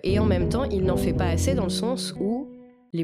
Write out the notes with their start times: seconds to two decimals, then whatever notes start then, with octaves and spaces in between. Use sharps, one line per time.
0.08 G#1 F2 A#2 G3
0.40 D#2 G#2 G#3
0.83 G1 C2 G3 B3
1.14 F1 F2 D#3
1.46 D#3 F#3
2.16 B3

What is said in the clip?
et en même temps, il n'en fait pas assez dans le sens où les